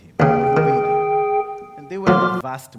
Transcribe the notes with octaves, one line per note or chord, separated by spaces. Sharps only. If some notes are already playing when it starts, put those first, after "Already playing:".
D#2 C#3 G#4 G5
D#3
A2 F3 F#3 C6 D6 F6